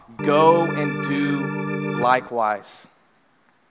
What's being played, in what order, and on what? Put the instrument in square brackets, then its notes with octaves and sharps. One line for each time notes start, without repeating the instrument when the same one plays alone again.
[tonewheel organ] D3 G3 A#4 A5 D6